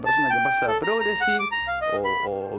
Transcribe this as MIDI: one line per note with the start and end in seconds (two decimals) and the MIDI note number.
0.06 0.30 81
0.30 0.65 79
0.68 0.78 69
0.83 0.97 82
1.00 1.20 82
1.21 1.36 78
1.39 1.48 86
1.52 1.67 82
1.67 1.79 77
1.82 1.96 75
2.05 2.25 83